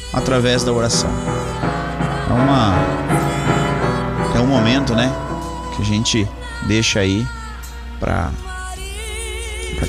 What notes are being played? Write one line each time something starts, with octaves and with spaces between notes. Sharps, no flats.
E2 B2 F#3 B3
E2 B2 F#3 B3
E1 E2 B2 G3
E1 E2 B2 G3
F#1 E2 C#3
F#1 E2 C#3
F#1 F#2 D3 A3 C#4
F#1 F#2 D3 A3 C#4
E1 D2 C#3 E3 G3
E1 D2 C#3 E3 G3
E1 E2 B2 G3
E1 E2 B2 G3
F#1 F#2 D3 A3 E4
F#1 F#2 D3 A3 E4
G1 G2 E3